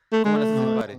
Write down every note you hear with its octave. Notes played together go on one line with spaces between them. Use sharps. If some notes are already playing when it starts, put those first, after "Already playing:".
A3
G#3
A3